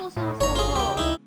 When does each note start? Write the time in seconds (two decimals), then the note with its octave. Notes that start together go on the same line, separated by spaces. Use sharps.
0.17 A2
0.41 G1 C#5 A#5
0.56 F4 G#4
0.75 C#2 G4 G5
0.97 D#4 E4